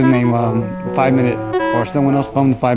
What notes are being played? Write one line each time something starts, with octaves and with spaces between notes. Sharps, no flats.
E4
B2 F#4
E4
B2
G#4
F#3
B2
A2
F#3
F#4
F#3 E4
F#3
A2
A2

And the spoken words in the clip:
his name, um, five minute or someone else from the five